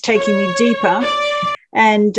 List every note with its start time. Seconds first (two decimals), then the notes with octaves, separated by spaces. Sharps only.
0.17 C#5
1.02 D5